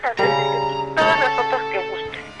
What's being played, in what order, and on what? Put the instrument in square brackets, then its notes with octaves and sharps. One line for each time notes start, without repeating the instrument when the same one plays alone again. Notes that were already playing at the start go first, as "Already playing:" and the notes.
[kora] C#3 G3 [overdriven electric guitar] A#5
[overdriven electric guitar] A4 [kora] C#5 F#5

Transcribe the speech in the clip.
dices, "Sí, todas las fotos que gustes.